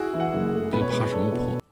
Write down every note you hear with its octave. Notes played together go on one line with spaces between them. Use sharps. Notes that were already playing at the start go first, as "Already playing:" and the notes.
Already playing: E4 F#4 G#4
E3
F#5
F#1
A3
B2 B4
C#5
B4
G#3
D4 A4
B2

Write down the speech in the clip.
这爬什么坡？